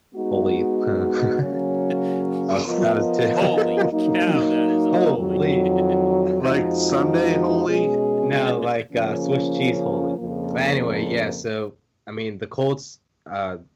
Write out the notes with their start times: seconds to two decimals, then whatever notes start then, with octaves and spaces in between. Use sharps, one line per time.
0.14 G#3 B3 D#4 F#4
1.40 C#3 F#3 A#3 C#4
2.65 F3 B3 F4 A#4 D#5
3.91 F#3 A#3 D#4
5.16 F2 D#3 F#3
6.42 F2 F3 G#3 D#4 F#4
7.67 B2 G#3 C#4 G#4
8.92 C#3 F3 A#3 C#4
10.18 F2 C#3 F3 A#3